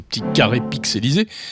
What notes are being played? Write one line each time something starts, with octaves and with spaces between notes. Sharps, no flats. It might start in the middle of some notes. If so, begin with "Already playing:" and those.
D3 F#3 A3 C4